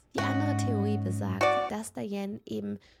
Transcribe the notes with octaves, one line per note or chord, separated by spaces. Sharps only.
G#2 C#4 D#4 F#4
F#4 D5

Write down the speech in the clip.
Die andere Theorie besagt, dass Diane eben